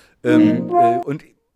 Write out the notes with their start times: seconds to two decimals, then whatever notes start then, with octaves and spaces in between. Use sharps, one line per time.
0.28 A#2 F3 D#4
0.72 F4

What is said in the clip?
Ähm, mhm. äh, und